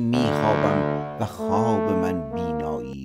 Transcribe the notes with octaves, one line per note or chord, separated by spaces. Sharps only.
D2
A3
A#3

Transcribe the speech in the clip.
می خوابم و خواب من بینایی